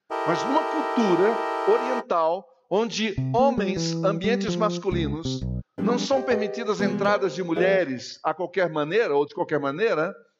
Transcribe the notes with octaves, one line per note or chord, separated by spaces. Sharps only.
E4 G4 A4 A#4 D#5
C3
A#3
G3
E3
G3
F3
C#2
C3
B1
F3 G3 G#3 A#3 C4 D4
G4 C5 D#5 G5
G4 G#4 B4 D#5 F#5 G5
C3 E3 G3 G#3 B3
A#4 C5 G5
F3 A#3 G#4 B4 D5 F5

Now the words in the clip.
Mas numa cultura oriental, onde homens, ambientes masculinos, não são permitidas entradas de mulheres a qualquer maneira, ou de qualquer maneira,